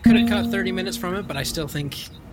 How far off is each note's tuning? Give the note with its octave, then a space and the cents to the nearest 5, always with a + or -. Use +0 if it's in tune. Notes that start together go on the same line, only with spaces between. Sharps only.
A#3 +5